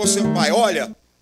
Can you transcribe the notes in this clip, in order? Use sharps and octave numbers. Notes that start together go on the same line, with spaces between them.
G3 A3
A3
D#3
G#3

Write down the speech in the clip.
ao seu pai: Olha,